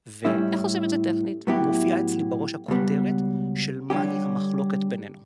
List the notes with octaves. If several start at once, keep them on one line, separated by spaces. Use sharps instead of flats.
A2 G3 C#4 E4
A2 F#3 B3 E4 G4
C#2 B2 G3 B3
D3 G3 C#4 G4